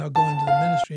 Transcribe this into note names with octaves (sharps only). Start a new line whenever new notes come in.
A5
F5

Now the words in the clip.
I'll go into the ministry